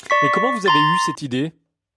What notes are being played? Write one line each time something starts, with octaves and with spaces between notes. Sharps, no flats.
D5 C#6 B6
A#5 C6 A6